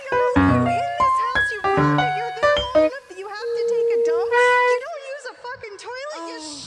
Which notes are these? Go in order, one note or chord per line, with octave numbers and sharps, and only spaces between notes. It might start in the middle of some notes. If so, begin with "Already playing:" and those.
B4
F#2
B2
F5
C6
G#6
G4
D3
F#5
D5
G7
D#4
A#4
B4